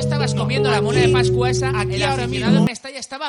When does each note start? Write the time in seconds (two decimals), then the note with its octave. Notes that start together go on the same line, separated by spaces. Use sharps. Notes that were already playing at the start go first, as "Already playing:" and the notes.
Already playing: F#2 C#3 G#3 B4 D#5
0.20 A4
0.57 G#4
0.95 C#2 B2 F#3 F#4
2.46 E3 G#3